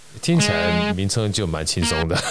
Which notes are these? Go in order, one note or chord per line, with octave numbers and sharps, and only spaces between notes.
G#3
A#3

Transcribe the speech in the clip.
听起来名称就蛮轻松的。